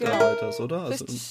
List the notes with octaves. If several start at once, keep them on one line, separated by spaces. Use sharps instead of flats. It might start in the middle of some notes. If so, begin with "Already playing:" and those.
A#3
E4
A#4